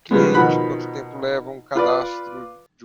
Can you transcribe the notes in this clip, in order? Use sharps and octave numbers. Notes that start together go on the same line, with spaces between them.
C#3 F3 G3 G#3 B3
B2 D#3 F3 B5 F#6
F4 B4 D5